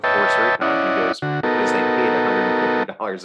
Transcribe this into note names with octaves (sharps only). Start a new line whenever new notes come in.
B4 C#5 D#5 E5 G5 A5
C#4 E4 D5 D#5 F#5
D3 F#4
B3 D#4 F#4 A4 A#4